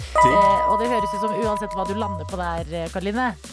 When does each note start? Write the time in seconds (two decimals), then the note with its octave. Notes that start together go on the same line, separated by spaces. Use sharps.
0.15 D#5 B5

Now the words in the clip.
Eh, og det høres ut som uansett hva du lander på der, eh, Karoline,